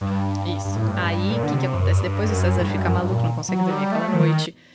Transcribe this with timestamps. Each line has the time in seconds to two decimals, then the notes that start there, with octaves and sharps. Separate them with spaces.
0.01 G2
0.65 G2
0.76 A2
0.88 G2
1.30 A#2
1.43 D3
1.53 C3
1.74 F#2
1.96 G2
2.23 G2
2.29 F#2
2.58 A2
2.62 G2
2.77 F#2
2.94 G2
3.11 A#2
3.49 F#3
3.70 G3
3.92 A3
4.08 F#3
4.14 D#3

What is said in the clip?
Isso. Aí, o que, que acontece? Depois o César fica maluco, não consegue dormir aquela noite.